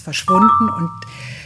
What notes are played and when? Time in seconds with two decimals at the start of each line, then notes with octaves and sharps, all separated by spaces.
0.28 D6
0.35 A#5
0.42 E6
0.48 D6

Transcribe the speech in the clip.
verschwunden. Und